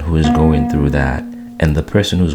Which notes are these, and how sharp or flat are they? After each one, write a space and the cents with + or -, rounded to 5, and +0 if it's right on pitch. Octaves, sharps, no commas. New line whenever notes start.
A#3 +45